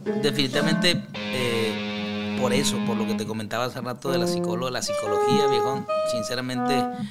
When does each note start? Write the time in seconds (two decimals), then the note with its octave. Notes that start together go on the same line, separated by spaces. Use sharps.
0.06 G#3 A3
0.53 F3 G#3 A3 D4 C5
1.16 G#3 C5
4.06 F3
4.88 D5
5.06 G#4
5.89 D#5
6.52 B3